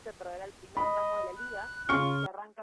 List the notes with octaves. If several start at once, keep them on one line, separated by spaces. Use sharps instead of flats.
D#5 B5
F#6
C#3 F4 C#6 F6 C#7